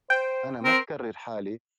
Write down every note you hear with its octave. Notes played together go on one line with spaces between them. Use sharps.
C5 G5
C4 A#4